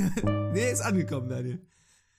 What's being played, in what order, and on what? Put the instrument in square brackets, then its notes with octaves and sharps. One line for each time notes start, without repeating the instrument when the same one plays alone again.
[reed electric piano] G#2 D5